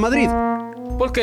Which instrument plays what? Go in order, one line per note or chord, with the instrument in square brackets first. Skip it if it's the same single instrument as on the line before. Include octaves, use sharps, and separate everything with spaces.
[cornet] A#3
B3